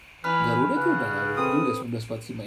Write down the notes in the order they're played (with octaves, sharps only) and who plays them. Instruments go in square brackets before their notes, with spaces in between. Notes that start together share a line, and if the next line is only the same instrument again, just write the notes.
[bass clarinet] E3 [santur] D#4 E4 [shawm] B4 [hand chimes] B5 F6
[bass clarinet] C#3 [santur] G#4 B4 [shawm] F#5
[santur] C4 A4 B4 [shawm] D#6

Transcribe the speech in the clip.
Garuda itu udah lalu dulu ya 1945.